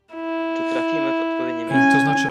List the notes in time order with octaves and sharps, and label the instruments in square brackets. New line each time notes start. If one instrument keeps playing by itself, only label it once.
[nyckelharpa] E4
[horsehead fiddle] C#4 G#5